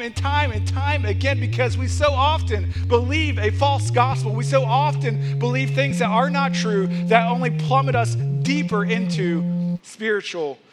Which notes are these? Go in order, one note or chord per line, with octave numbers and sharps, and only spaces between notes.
F#2
F2
F#2
F#2
G#2
A#2
F#2
F2
F2
F2
F#2
F2
F#2
G#2
A#2
C3
C#3
F3
F#3
F3
D#3
C#3
A#2
C#3
F3
F3
F#3
F3
D#3
F3